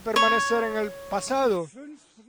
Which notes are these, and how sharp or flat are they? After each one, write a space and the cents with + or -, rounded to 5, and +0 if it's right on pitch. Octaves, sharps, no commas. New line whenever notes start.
C#5 +0